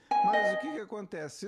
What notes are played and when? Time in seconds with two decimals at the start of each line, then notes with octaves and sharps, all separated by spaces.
0.11 G#5
0.33 D#5